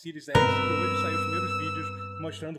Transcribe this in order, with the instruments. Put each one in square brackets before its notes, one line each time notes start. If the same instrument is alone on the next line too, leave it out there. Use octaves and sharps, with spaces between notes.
[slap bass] G2 B2 C4 [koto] A#4 [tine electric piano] B4 [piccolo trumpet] E6